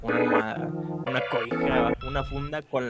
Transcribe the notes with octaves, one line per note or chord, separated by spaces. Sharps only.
B3 D4 D#4 G#4 A4 B4
D#3 F3
B4 C#5 D5 F5
E3 B3 C#4 A4
E6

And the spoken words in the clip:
una almohada, una cobija, una funda con